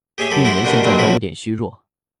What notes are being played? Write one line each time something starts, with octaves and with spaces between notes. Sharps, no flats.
G4 G#4 C#5 E5 G#5
F#2 G4 A4 B5 D6
E4 F#4 G4 F#5 G5 C6
B2 D3 A3 A#3 D4 G4
G2 A#2 C#3 F#3 G#3 A3
B1 C#3 F3 E4 F#4 B5